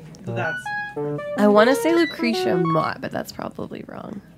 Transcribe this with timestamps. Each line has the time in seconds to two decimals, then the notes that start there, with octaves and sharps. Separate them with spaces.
0.27 A#2
0.44 F#6
0.66 G#5
0.96 D3
1.18 D5
1.37 C4
1.56 A#4
1.97 B6
2.19 E4
2.33 F#4
2.65 C#6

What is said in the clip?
That's I want to say Lucretia Mott, but that's probably wrong.